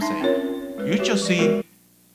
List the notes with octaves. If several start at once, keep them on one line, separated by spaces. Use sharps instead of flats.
D4 D#4 E5 C6
C4 C#4 F4 A#4 C#5
G#3 B4
F#4 G4 B4 C#5 E5
F3 D5
E3 G#3 B3 F#4 A#4